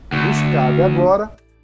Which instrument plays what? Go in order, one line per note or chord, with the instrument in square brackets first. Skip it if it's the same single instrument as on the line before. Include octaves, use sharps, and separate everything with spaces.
[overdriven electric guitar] D2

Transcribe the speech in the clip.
Nos cabe agora